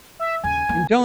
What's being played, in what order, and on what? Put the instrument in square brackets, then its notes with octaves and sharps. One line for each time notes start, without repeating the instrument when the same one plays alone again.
[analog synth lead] E5
[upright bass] D#2 C#3 [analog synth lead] G#5
[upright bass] C#2 A#3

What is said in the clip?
Então